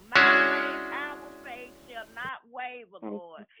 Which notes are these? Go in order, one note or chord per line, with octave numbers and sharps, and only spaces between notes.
G#3 C#4 D4 E4 F#4 C#5